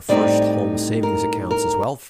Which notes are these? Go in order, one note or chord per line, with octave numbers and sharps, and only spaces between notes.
A2 G3 C4 D#4 D5
A#4
A#4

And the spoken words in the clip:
first home savings accounts as well.